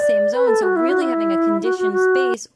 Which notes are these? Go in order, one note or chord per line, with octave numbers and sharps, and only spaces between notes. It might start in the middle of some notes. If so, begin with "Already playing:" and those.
Already playing: D5
B4
A4
F#4
E4
F#4
E4
F#4
F#4
F#4